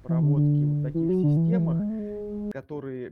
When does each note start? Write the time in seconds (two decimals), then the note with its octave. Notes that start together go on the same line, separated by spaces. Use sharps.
0.09 E3
0.22 D3
0.36 D3
0.94 E3
1.09 F#3
1.23 D3
1.37 E3
1.52 F#3
1.59 E3
1.79 G#3
1.90 A3
1.99 G#3